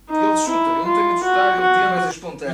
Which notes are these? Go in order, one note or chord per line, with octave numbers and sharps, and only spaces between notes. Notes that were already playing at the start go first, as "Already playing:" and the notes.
D#4
E4
F4
F#4
F#4